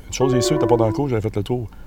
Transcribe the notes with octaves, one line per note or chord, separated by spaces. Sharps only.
F#4
D5
F4
E4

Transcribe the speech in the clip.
Une chose est sûre, n'était pas dans le cours, j'avais fait le tour.